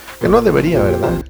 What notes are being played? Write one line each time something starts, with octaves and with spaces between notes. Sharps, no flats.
A#2
F3
F4
A#2 G4
G4
F3 G4 C5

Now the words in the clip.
Que no debería, ¿verdad?